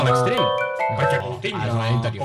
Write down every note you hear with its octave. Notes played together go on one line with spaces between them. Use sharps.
B4 F#5 D#6 E6
C5 D5 B5 C#6 G7
F#6 D7
E5 A5 C7 C#7
B4 C#5 E5 A5 E6 G6